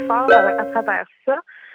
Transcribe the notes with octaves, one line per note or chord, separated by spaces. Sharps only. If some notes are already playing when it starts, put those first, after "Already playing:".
Already playing: C#4 C5
A#4 C#5 F5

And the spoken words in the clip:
fort à travers ça.